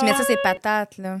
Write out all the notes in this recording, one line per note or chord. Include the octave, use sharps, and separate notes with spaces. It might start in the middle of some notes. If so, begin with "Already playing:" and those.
C#5